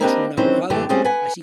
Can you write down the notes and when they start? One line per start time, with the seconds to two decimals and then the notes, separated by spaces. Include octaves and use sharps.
0.01 A#3 C4 D4 D#4 G4 B4
0.37 D#3 E3 F#3 C4 C#4 C5
0.70 F#2 D3 E3 A3 D4 G4
0.89 G3 A3 C4 C#4 F4 G#4
1.04 B4 F#5 G#5